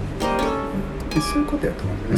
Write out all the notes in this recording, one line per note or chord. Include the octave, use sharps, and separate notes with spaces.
G3 A#3 C5 D#5
C#4 A4
G#5 D6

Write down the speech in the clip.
そういうことやと思うね。